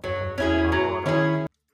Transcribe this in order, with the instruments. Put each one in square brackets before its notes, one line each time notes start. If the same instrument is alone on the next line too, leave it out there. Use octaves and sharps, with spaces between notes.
[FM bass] F#2 [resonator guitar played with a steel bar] F#3
[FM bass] F#2
[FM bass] E2 [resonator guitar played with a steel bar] C#4 E4 G#4
[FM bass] E2
[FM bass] F#2 [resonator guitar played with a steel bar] F#3
[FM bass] D#3 [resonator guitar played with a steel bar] C#4 E4 G#4